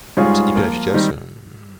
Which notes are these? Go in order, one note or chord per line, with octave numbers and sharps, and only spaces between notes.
G#2 G3 C#4 F4 G#4
F3 A#3 F4
D#3 G3 C4 D#4